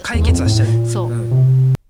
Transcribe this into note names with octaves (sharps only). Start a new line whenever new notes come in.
E2
F2
A2
A#2
C3